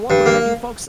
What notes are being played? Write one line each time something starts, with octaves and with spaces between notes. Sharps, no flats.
G2
A#3